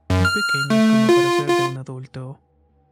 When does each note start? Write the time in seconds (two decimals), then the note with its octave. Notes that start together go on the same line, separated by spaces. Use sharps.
0.10 F#2
0.25 F6
0.70 A3
1.09 F4
1.48 F4